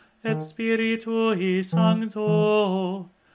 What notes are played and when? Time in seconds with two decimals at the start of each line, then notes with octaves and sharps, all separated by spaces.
0.28 D#3
1.72 E3
1.77 F3
2.27 E3